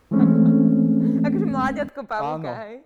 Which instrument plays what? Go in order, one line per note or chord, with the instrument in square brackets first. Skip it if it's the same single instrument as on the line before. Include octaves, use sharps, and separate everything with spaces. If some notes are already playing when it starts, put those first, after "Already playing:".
[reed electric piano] E3 G#3 A3 C4 C#4